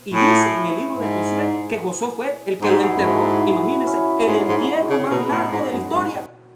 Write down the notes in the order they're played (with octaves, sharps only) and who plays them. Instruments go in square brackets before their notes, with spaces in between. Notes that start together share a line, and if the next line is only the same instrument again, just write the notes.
[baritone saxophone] A2 [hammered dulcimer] E4 G#4
[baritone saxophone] G#2
[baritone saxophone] G#2 [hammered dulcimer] D#4 F#4
[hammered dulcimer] E4 G#4
[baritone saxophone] F#2
[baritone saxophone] G#2 [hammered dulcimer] F#4 A4
[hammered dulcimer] E4 G#4
C#4 E4
[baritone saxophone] G#2
G#2
C#3
[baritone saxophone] B2 [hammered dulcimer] B3 D#4
[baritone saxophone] A2
G#2
F#2
G#2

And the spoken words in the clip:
y dice en el libro de Josué que Josué fue el que lo enterró. Imagínense, el entierro más largo de la historia.